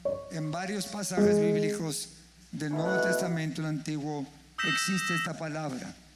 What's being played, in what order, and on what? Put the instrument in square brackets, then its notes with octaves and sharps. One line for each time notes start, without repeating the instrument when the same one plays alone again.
[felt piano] C#5
G#3
[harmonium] B2 A3 B3 [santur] C#4 E4 D#5
[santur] F#4 [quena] F#6
[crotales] D#6 E6 G6 A#6 B6 E7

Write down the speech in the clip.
en varios pasajes bíblicos del Nuevo Testamento, el Antiguo, existe esta palabra.